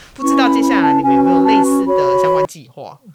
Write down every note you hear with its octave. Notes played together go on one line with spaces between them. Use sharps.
C#4 E4 B4 C#6
B5
B5
A5
C#4 F#4 B4 G#5
G#5
A5
C#6
F#4 C#5 B5